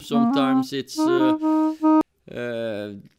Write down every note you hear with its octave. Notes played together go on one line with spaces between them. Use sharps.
A#3
C#4
C4
D#4
F4
D#4
D#4
D#4